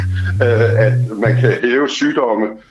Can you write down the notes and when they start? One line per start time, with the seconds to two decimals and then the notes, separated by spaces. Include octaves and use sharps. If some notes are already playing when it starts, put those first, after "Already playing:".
Already playing: F#2
0.36 G#2
0.57 A2
0.65 G#2
0.73 A2
0.80 B2
1.25 B2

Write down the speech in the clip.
at man kan hæve sygdomme